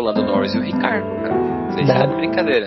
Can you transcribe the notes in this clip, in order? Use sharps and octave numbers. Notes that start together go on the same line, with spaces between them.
D#5
G2 C5
G2
G2
G2
A3
A3
E4
E2 F#4
E2
G3
G3 C5
E3
A2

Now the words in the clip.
Lando Norris e o Ricardo, cara. Isso é brincadeira,